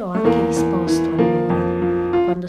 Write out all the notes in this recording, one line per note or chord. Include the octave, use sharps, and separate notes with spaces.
A3
E2 A#3
E2
E3
F3 A#3
F2
F3
F4